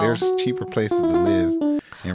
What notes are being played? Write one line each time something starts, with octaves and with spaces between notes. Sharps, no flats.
F#4
F4
E4
F4
E4
D4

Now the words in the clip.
there's cheaper places to live and